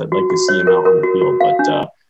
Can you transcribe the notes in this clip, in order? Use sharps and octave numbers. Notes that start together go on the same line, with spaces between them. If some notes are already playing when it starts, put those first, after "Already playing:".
F#4
F#4
C#5
A#4
A#4
F#4
F#4
F5
D4